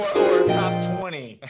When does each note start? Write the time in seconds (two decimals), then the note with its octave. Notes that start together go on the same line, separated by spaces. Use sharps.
0.15 D4 F4 F#4 G#4 A#4 C5
0.47 A#2 F3 D#5 G5